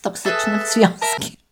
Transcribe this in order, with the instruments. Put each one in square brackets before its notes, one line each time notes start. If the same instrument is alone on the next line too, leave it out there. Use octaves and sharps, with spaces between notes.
[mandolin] G#4 B4 E5 A5 [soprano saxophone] A4
[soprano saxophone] A#4 [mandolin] E5 A5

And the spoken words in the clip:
toksycznym związkiem.